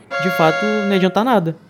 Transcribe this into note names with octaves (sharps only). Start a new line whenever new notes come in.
C#5 F5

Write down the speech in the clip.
de fato, não ia adiantar nada.